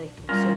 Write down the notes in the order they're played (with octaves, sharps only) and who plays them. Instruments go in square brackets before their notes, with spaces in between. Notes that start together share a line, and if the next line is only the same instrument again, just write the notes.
[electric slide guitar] G3 C#4 F4 A#4